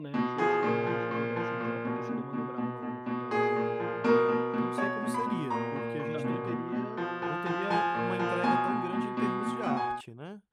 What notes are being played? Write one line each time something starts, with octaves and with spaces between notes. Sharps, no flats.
B2
F3 G#4
A#2
F3
A#2
F3
A#2
B2
B2
B2
B2
B2
B2
A#2 G#4
A#2
F3
B2 A#4
B2
B2
B2 C#5
B2
B5
B2
A#2 A#5
A#2
A#2
B2
B2
B2
F3
F3
F3
F3 G#5
A#2
F3
B2 G#5
B2
B2
B2
B2
B2 F#5
G#5